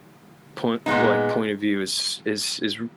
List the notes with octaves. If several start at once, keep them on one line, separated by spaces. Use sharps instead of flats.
A#2 G#3 B3 D#4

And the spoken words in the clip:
point like point of view is is is